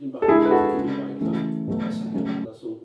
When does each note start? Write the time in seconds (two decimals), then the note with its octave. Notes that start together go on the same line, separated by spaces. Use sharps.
0.22 A4
0.28 D3 G#3 E4 G#4
0.45 B4
0.51 F#4 A4
0.74 C#3 G#3
1.20 C#3 E3 A3
1.68 B2 F#3 A3
2.14 C#3 F#3 A3